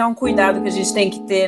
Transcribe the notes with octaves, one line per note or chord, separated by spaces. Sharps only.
A3 B3 D4 G#4